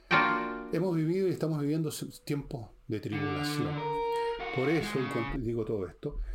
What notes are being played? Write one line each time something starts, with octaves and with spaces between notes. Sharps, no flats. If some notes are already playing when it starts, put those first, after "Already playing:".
A#3 D4 F4 F#4 A#4 G5
D3
A#4
F4 F#4
G#3
C#3